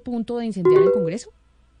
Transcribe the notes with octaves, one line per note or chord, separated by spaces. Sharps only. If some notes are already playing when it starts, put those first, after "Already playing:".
F#4
G4
B4